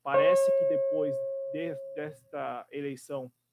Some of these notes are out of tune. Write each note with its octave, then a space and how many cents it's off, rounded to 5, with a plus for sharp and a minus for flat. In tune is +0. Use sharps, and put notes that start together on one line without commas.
C#5 -35